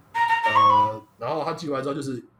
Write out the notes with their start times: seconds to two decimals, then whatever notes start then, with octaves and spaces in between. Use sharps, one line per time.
0.15 A#5
0.29 A#5
0.43 A#5
0.56 C#6
0.70 B5